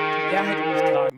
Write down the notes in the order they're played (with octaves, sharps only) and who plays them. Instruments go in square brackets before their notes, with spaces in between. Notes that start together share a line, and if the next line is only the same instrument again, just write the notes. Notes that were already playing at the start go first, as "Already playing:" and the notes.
Already playing: [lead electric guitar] D#3 [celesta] G#4
[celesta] A#4
C5
A#4